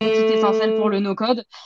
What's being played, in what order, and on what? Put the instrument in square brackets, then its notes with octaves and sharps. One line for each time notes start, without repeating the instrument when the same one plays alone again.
[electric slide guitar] A3